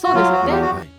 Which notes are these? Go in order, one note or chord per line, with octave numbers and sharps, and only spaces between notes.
F#4
F#3 F4
F#4
E2
G4
F#4